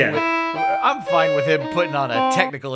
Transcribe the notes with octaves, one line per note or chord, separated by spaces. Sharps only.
E4
G5
C#5
D#4
C4